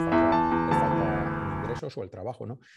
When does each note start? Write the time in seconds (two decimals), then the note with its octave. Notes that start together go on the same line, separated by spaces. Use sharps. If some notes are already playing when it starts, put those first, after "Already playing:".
Already playing: E3
0.12 E2 E5
0.32 E2 A5
0.51 E2
0.71 D2 A5
0.91 E3